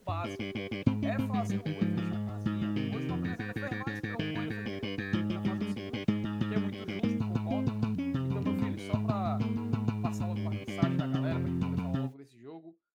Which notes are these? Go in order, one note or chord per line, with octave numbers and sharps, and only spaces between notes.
G2
G2
G2
G2
G2
G#2 C4
G#2 C#4
G#2 C4
G2 G#3
G2 G3
G2 D#3
G#2 F3
G#2
G#2
G#2
G#2
G#2
C3 D#3
C3
F2
G#2
G#2
G#2
G#2
G#2
G#2
G#2 D#3
G#2
G#2
G2
G2
G2
G#2 F3
G#2 F3
G#2 G3
G2 G#3
G2
G2
G#2 G#3
G#2
G#2
G2 G#3
G2
G2
G#2 A#3
G#2
G#2
G#2 C4
G#2
G#2
F2 C#4
C3
F2
G2 C4
G2
G2
G#2
G#2
G#2
G#2 A#3
G#2
G#2
G#2
G#2
G#2
G2
G2
G2
C3 F3
C3
C3
F2 F3
C3
F2
F2
C3